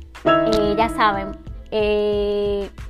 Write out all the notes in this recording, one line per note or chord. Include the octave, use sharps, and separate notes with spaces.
D#3 D#4 E4 E6 G#6 F7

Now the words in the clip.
Eh, ya saben, eh,